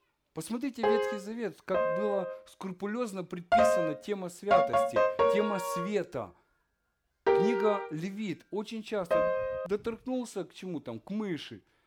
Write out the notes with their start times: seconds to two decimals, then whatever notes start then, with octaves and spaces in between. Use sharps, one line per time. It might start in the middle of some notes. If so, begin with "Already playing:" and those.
0.83 G#4 C5
1.74 C5 D#5
3.52 F5
3.58 C5 D#5
4.51 C#5 F5
4.73 C#5 F5
4.96 C5 D#5
5.19 A#4 C#5
7.26 G4 A#4
9.11 C5 D#5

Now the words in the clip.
Посмотрите Ветхий Завет, как было скрупулезно предписана тема святости, тема света. Книга Левит очень часто доторкнулся к чему там, к мыши,